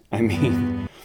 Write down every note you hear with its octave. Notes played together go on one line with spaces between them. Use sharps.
E2 G2 B3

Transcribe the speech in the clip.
I mean,